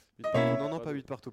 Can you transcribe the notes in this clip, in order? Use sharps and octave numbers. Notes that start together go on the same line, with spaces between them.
D#5
B2 A#3 C#4 E4 C#5 E5